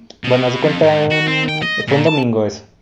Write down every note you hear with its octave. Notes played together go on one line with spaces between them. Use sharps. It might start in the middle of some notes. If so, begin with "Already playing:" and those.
B2
F2
G#2
F#4
C4
G5
D#5
A#2
A5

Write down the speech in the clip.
bueno, haz de cuenta, mm, fue en domingo eso.